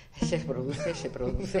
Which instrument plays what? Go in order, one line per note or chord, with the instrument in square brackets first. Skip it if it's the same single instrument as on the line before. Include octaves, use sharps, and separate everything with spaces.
[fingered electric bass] D#3 E3 A#3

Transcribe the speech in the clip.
Se produce, se produce.